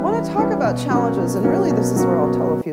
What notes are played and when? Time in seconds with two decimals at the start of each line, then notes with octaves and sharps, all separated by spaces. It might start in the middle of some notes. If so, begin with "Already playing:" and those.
Already playing: E3 G3 C#4 E4 B4
0.11 E3
0.38 G3 C#4 E4 B4
0.64 B2
0.90 F#3 A#3 C#4 F#4
1.17 B2
1.43 F#3 A#3 C#4 F#4
1.70 B2
1.96 F#3 A#3 C#4 F#4
2.23 B2